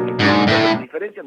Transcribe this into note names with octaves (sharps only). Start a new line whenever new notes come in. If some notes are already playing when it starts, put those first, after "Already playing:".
Already playing: B2 F#3 A#3 D4
G#2 B2 F#3 A#3 D4
A2